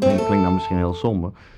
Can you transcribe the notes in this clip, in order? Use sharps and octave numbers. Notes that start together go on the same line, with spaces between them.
C4
A3
A4